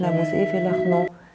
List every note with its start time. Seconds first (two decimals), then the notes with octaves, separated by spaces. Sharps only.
0.02 D#3 E5
0.69 F#3